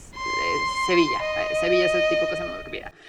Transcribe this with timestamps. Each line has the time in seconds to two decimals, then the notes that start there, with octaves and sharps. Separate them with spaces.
0.16 C6
1.23 D#5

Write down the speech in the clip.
eh, Sevilla, eh, Sevilla es el tipo que se me olvida.